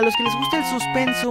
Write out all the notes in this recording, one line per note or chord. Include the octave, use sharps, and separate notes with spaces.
G#5
A#5
C#3 G#5 C6
C6
F3 C4 F#5 A#5
C#3 F#5 A#5
F3 D#5 F#5